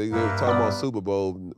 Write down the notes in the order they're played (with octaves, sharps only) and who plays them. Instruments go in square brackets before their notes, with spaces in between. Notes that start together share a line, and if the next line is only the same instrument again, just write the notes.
[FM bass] G2 [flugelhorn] A#3 [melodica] A#4 B4 E5
[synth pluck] B3 B5 D#6 [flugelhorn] D5